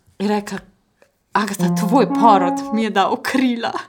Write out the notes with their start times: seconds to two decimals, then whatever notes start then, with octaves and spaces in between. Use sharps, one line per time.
1.59 F3
2.10 C#4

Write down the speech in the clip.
in rekla, da tvoj porod mi je dal krila.